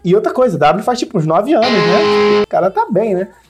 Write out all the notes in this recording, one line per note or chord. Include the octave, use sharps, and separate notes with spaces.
G#3 C4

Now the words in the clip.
E outra coisa, o W faz tipo uns 9 anos, né? Tipo, o cara tá bem, né?